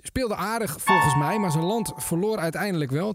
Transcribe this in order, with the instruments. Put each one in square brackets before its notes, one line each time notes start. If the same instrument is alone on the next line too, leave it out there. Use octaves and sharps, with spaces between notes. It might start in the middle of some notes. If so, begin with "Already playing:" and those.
[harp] F#5 A5 A#5 C#6 A6 C#7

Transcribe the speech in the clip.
Speelde aardig volgens mij, maar zijn land verloor uiteindelijk wel.